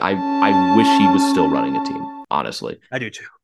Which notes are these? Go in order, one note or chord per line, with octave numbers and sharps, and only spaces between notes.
C#4 A5